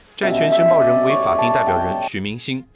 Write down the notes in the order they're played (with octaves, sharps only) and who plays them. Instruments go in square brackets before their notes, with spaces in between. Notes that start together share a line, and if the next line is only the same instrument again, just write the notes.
[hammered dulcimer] B2 G3 C#4 E5
E5
D5
C#5
A5
G5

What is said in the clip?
债权申报人为法定代表人徐明星。